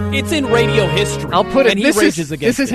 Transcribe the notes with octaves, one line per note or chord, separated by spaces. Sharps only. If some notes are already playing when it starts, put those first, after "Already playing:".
Already playing: F#2 G#3
C#2 C#3 G#3 D#4 A#4
F#3 A#3 F#4